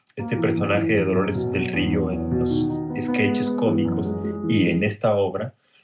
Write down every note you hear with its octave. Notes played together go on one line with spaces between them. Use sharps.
A#3
E3
F#2
E3
F#2
F#2
B2
F#3
E2
F#3
E2
B2
D#3
D#4
B3
B3
G#3
B3
E3
F#2
G#3
G#3
E3
G#3